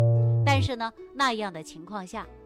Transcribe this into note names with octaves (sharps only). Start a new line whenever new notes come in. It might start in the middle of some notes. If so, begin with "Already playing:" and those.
Already playing: A#2
A2
G2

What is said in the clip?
但是呢，那样的情况下，